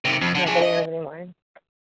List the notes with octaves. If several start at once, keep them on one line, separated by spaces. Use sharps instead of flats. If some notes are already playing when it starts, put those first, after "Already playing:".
C3 D#3
F2
D3
D4 G#4
D#5